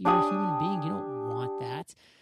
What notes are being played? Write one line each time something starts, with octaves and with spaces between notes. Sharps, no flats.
D4 G4 G#5 D#6